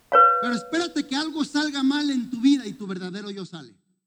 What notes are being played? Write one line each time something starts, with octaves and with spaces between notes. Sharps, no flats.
B4 C#5 F5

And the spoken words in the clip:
Pero espérate que algo salga mal en tu vida y tu verdadero yo sale.